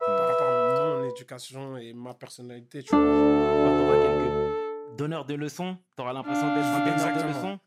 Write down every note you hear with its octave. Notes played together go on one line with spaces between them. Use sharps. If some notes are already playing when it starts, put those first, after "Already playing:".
B4 E5
D2 D4 A4
D4 F5